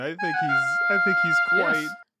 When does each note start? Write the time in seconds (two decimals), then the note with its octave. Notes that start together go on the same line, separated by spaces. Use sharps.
0.19 G#5
0.34 F#5
0.48 F5
0.62 F5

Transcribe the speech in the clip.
I think he's I think he's quite Yes.